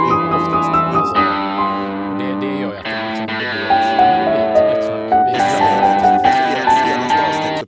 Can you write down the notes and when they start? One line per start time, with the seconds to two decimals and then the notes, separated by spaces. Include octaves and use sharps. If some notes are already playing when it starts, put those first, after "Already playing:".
Already playing: E3 B5 C6
0.10 D#6
0.31 D#6
0.53 D#6
0.73 E6
0.95 D#6
1.15 G2 D#6
1.58 C6
2.85 A2
3.28 A2
3.39 B2
3.52 A2
3.70 G5
3.99 F#5
4.27 E5
4.55 D#5
5.12 F#5
5.34 A2
5.39 G2 G5
5.61 A5
5.82 G5
6.04 F#5
6.24 B2 G5
6.35 C3
6.45 B2
6.55 C3
6.64 B2 A5
6.76 C3
6.85 B2
7.10 D#3 A5